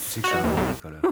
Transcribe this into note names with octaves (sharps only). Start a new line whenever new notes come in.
F#4
D#2
C2